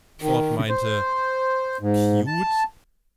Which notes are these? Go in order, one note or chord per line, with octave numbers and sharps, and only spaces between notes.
D#3
C5
G#2
A5